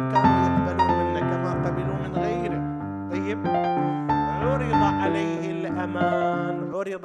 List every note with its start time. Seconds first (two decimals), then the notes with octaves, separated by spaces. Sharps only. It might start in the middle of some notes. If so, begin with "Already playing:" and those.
Already playing: C3
0.15 A#5
0.24 F2 A5
0.57 F2
0.79 A#5
0.89 F3 A5
1.21 C3
1.53 D2
1.85 D2
2.16 F3 F5
2.49 D3
2.80 G2
3.13 G2
3.44 F3 G5
3.54 F5
3.64 G5
3.77 D3
4.09 D2 A5
4.41 D2
4.73 G2 A5
5.05 E3
5.37 E3
5.69 G2
6.01 F3 F5
6.11 E5
6.21 F5
6.33 D3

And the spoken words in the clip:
كانوا يقبلون منه كما قبلوا من غيره. طيب عرض عليه الأمان عرض